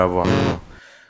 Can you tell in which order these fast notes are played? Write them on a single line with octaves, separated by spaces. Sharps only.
F#2 A2 C#3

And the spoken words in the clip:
avoir, quoi.